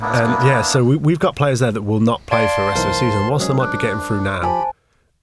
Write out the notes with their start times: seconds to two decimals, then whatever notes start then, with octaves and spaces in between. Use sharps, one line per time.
0.01 A#3 B3 D4 E4
2.31 D5 F5 A5 C6 G#6 D7
2.75 B1 E3 D#4 A#4 C5
3.40 F#3 G#3 C#4 G#4
3.60 D4 D6 F#6
4.42 F3 G4 C5 G#5 A5 B5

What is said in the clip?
that's and good. yeah, so we, we've got players there that will not play for the rest of the season. Whilst they might be getting through now,